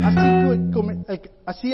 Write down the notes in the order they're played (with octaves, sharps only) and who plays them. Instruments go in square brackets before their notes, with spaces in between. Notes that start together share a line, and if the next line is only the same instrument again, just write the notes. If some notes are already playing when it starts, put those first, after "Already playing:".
Already playing: [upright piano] F2
[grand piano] F#4